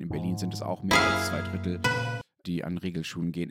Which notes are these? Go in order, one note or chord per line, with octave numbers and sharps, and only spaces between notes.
G#2
F#2 A#3 E4 G#4 F5
A#2 C#3 B4